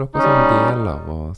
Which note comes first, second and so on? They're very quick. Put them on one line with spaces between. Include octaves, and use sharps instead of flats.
D#4 C#4 G3